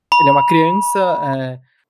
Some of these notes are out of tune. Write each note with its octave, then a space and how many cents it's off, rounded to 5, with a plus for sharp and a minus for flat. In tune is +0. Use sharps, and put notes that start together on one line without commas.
B5 -35